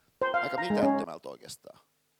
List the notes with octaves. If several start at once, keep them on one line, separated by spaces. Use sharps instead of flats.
C5
F5
A#5
G#3
C#4